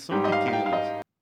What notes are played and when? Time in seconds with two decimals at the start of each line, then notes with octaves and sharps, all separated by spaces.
0.11 G#2 G3 G4
0.24 D#5
0.32 F5
0.48 F5
0.53 G5
0.66 F5
0.73 D#5